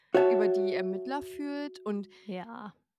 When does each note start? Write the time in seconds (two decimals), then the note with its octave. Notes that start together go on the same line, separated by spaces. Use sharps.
0.14 F#4 C#5 E5 G#5 A5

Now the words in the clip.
über die Ermittler fühlt und ja